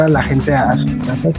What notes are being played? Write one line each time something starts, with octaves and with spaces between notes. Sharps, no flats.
D#1 C#2 F#3 G#3
D3 D#3 A3 C#4
B3